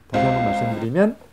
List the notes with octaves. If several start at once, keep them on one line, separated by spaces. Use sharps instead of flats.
C#2 C4 F5